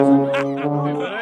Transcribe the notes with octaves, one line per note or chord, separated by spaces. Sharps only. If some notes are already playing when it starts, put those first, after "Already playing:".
Already playing: C#3
D3